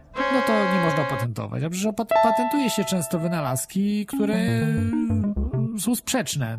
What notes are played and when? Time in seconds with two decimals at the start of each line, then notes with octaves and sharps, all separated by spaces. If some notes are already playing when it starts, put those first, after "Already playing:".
0.15 C#4 C5
2.11 E5 A5
4.13 C#4
4.33 F#3
4.48 A#2
4.62 D#3
4.77 G2
4.93 D#4
5.10 G2
5.24 G#3
5.36 C#2
5.53 C3